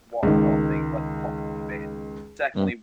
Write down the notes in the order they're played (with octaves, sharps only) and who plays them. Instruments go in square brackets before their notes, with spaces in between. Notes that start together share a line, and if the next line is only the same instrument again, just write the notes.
[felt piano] C#2 D#3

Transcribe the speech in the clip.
what for one thing, where the fuck have you been? Secondly,